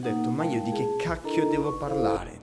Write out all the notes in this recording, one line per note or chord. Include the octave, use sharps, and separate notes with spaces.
A#3 D#4 F#5
G#3 E4 A#4 F5 G5 A5
G#4 A5
D4 E4 A4 A#4 D#5 A#5
B4 C#6
E4 A4 C5 F5